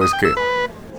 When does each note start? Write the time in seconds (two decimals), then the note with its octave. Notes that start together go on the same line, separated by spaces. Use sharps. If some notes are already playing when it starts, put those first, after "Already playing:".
0.01 D#6
0.13 G5
0.25 E6
0.37 B4